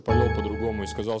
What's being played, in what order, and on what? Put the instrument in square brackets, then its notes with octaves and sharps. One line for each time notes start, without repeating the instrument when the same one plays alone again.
[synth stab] D#2 G#2 A4 G#5 G#6 C#7